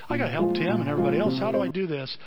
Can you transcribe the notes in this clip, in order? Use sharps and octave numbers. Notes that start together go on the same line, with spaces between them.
A#2
F3 G#3 F4
A#2
F3 G#3 F4
C3
C5